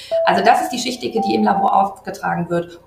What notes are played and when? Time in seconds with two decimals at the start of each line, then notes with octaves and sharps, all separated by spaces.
0.12 E5
0.29 F5
0.46 F#5
1.17 G5
1.52 G5